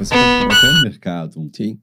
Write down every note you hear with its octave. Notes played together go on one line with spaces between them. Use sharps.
B3
F#6